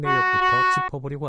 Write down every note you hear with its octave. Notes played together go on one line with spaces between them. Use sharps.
F#4
F#4